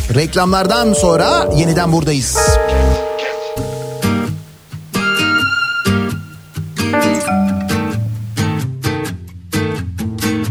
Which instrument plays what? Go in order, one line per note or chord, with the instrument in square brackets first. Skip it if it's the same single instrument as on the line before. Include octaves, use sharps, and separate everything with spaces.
[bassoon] D3
[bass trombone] F#2
[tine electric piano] A4 A#4 D#5 G#5
[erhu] F6
[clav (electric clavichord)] D4
[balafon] G3 F#5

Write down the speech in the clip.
Reklamlardan sonra yeniden buradayız.